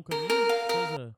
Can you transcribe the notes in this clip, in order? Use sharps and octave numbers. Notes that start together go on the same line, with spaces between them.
A#4
A#4
F5
A#4